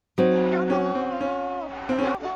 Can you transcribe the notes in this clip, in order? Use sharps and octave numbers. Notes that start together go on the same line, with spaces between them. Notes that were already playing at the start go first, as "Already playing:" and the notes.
F#3 C4 D#4 F#4
C#4
C4
C#4
C4
C#4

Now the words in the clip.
Acabou! Acabou!